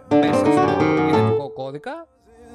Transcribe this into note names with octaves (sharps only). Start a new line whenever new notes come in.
D3 D4
D4
G2
C4
D3 D#4
F#4
F#2
G4
D#3
F#2
A2 A4